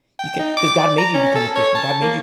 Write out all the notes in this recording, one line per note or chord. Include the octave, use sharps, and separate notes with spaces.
G5
D#4
D6
D5
A#5
C#4
A4
C#5
A5
A#3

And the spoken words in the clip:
You can because God made you become a Christian. God made you